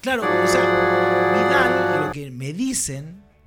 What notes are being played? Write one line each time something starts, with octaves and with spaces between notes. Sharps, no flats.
G#2 F3 F#3 G#4 D5 F#5